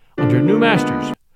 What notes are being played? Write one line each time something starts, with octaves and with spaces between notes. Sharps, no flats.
D3 F3 D4
A#3
G#3
B3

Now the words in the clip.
under new masters,